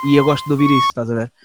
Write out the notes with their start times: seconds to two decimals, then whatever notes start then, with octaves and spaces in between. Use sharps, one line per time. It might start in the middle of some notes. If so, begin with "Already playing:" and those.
Already playing: C6
0.59 C#6